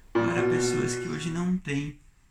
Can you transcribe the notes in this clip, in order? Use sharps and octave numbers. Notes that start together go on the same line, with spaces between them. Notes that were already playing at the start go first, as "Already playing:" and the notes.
A#2
B2